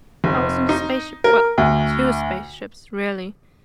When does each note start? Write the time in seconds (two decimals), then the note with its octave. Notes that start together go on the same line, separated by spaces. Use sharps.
0.24 F1
0.69 D#4
1.24 A#4
1.58 D2